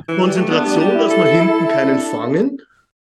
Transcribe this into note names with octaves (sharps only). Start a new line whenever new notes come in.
E3
G3
A3
B3 D4
G3
G3
E4
A4
A4
E4 A4
D4